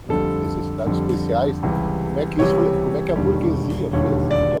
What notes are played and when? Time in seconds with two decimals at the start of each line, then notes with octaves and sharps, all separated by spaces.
0.09 F2 D3 G3 A4
0.86 F2 D3 G3
1.62 C#2 C3 E3 G3
2.39 C#2 C3 E3 G3 C#5
3.16 E1 D#2 D3 G3
3.92 E1 D#2 D3 G3 C#5
4.31 D5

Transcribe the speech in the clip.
com necessidades especiais e como é que isso foi, como é que a burguesia fez, o que, que a